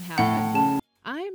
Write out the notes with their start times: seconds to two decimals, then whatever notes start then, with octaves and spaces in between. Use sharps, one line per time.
0.18 A2 F#5
0.37 A2
0.54 C#3 A5